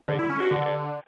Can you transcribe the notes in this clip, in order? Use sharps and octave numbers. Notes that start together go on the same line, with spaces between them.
D3
E4
C#4
F#4
D3